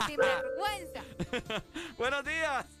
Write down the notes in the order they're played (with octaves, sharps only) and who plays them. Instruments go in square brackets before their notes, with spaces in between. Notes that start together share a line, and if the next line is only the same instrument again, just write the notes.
[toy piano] A#4 C5 C#5